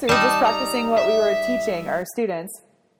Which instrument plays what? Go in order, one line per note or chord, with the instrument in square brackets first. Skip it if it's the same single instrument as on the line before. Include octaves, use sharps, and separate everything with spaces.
[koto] G3 D#4 [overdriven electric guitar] A5
[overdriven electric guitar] A#5
E5